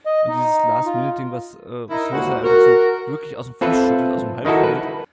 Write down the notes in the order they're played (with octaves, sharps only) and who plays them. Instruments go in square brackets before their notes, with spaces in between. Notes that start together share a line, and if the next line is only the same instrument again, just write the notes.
[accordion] D#5
D#4
F4
[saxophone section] D#4 E4 A#4
D#2 A#2 G#3 F#4 C5 F#5
F#4 A#4
[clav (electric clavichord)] C4 F4 A4 B4 E5
D#3 D#4 E4 F#4 A4
B4